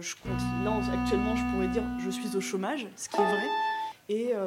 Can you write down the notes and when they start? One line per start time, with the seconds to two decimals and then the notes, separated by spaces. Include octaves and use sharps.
0.25 B1 B3
3.14 E4 G#4 A5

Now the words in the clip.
je compte, là actuellement je pourrais dire je suis au chômage, ce qui est vrai. Et